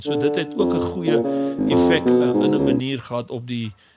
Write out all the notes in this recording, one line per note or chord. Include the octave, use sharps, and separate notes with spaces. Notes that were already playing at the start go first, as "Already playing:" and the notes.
D3
F2
A#2
C#3
G#1
F2
B2
G#2
C#2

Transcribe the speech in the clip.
So dit het ook 'n goeie effek uh, in 'n manier gehad op die